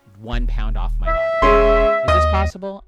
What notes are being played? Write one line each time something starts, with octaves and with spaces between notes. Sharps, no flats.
D#1
E5
E1 G#3 C#4 C6
D#2 D#5 D#6